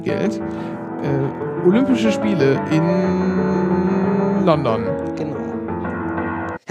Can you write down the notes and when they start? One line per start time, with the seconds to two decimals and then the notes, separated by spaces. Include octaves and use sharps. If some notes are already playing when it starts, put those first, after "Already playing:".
Already playing: A2 E3
0.09 G3
0.24 A2
0.40 E2
0.57 E1
0.75 E3
0.90 E1
1.07 E2
1.23 E1
1.40 D3
1.56 F3
1.73 G3
1.90 A2
2.05 C#4
2.22 E4
2.39 D3
2.55 G2
2.72 G3
2.88 D4
3.04 F2
3.21 G1
3.37 D3
3.54 F3
3.71 F2
3.87 F1
4.04 C#3
4.19 G3
4.36 E3
4.53 E2
4.69 A#3
4.86 C#4
5.01 E3
5.19 A2
5.35 A#3
5.52 A2
5.68 F2
5.84 G1
6.00 E3
6.17 G1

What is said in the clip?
Geld. Äh, Olympische Spiele in London. Genau. Ich